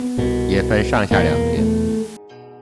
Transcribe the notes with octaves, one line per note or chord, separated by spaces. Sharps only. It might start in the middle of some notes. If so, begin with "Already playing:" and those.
Already playing: B3
C2 B2
E2 B2 A#3
A3